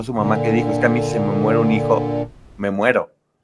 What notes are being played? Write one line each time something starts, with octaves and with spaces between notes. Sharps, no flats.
A#2 D3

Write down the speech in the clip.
a su mamá que dijo, es que a mí si se me muere un hijo, me muero.